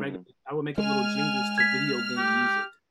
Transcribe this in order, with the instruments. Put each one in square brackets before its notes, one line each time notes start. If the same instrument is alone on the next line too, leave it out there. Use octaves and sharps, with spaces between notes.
[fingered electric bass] G#3 [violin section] G#5 F6
[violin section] F6 [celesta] G#6 B6
[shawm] G4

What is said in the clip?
regular, I would make up little jingles to video game music